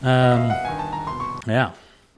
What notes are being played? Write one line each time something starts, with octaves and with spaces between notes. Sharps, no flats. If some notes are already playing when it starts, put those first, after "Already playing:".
C2 B2 D#5
E5
F5
F#5
G1 G2 D#3 G#5
A5
A#5
C2 B2 C6
C#6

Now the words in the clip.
Um, yeah,